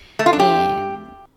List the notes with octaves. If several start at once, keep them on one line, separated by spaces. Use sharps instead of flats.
A3
F4
D4
G4